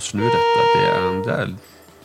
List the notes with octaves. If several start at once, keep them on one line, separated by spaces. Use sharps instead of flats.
A#4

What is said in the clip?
snu dette? Det er, det er,